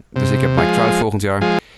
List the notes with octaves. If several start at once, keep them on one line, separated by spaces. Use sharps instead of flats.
C3
F3 G#3
F3 G#3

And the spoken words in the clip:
Dus ik heb Mike Trout volgend jaar.